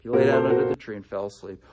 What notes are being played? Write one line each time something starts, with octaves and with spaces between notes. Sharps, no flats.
A#2 F#4 A#4
A4 C5
F#4 A#4